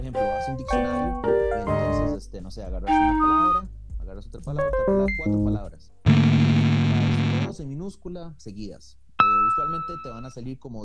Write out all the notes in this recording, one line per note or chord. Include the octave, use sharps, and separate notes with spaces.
C5 G5
B3 D5 G5 C#6
G4 A#4 D5
F5
D2 G#2 D#5 C6
D#4 G5
D#6
D3
C#5
C5
G3
C7
G#2
G#2 D3 A3 A#3
E6